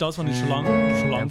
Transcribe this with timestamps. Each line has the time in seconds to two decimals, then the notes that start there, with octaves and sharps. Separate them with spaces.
0.21 B2
0.65 D#2 C#3 A3 C#5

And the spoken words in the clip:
das, was ich schon lange Okay, schon lang